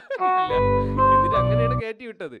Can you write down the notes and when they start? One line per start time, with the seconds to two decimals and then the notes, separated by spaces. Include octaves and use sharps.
0.20 F#4
0.50 G1 B4
0.97 C5
1.33 B1 D5